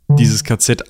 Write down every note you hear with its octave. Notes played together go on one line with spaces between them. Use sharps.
D3